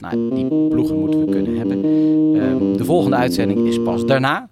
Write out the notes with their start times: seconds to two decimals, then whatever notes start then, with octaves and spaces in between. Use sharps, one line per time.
0.12 A#2
0.31 C3
0.51 D#3
0.70 D#3
0.89 D#3
1.07 D#3
1.27 G2
1.46 A#2
1.64 G2
1.83 D#3
2.41 C3
2.61 G2
2.79 F2
2.98 G2
3.17 F2
3.37 G2
3.56 A#2